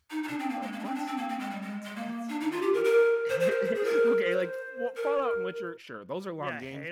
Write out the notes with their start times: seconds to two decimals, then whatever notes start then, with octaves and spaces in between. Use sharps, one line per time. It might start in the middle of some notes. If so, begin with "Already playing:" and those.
0.11 D#4
0.23 D#4
0.28 D4
0.39 C4
0.50 A#3
0.62 G#3
0.73 A#3
0.79 D4
0.84 C4
0.95 D4
1.07 C4
1.17 A#3
1.29 C4
1.40 G#3
1.51 G3
1.62 G#3
1.85 G#3
1.96 A#3
2.29 D4
2.41 D#4
2.52 F4
2.62 G4
2.74 A#4
2.84 A#4
3.29 C5
3.40 C5
3.51 A#4
3.63 C5
3.75 G#4
3.85 A#4
4.30 C5
4.96 A#4